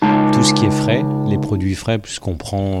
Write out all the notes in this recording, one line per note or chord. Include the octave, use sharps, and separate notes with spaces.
C#3 G#3 D#4 A5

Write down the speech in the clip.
tout ce qui est frais, les produits frais, puisqu'on prend,